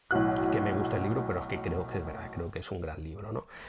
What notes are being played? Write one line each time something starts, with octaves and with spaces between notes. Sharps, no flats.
B1 A2 F#4 F#6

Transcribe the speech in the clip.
que me gusta el libro, pero es que creo que es verdad, creo que es un gran libro, ¿no?